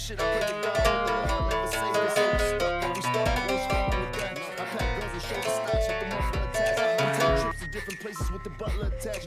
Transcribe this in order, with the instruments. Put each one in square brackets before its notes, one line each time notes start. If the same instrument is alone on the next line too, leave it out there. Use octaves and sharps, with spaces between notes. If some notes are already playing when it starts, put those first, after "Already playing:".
[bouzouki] E3 A3
G#3
A2
A3
G#3 A#3
A2
E3
A2
A2
G#3
G#3 B3
G#3
F3
B2
B2
A3
G3 A#3
B3
G3 C4
G3
B2
F#3
F#3
A#2
A#2 B3
A#2
A#2
B3
A3 C4
A3
F#3
B2
B2
A3
A3 A#3
C#3 B3
E3 B3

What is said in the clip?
Shit, I pray to God, but the Lord never saved us. So we stuck what we stuck, what was fucking with that. I pack guns with shoulder stocks with the muffler attached. Take trips to different places with the butler attached.